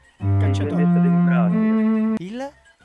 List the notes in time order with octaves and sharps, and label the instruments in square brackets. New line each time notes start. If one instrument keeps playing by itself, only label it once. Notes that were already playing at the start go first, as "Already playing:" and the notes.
[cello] G2
F3
A3